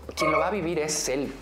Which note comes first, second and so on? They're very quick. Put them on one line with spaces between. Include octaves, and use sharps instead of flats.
C#6 D#5 C#5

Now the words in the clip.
quien lo va a vivir es él.